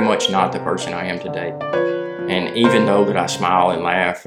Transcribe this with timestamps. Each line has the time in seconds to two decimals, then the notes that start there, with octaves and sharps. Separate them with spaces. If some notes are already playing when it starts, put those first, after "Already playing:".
Already playing: B3 A#4 C5
0.36 C3
0.81 D4
1.27 D3
1.61 D5
1.73 F3 B4 C#5
2.19 F3
2.64 C#3 A#4 C5
3.10 C#3
3.56 D4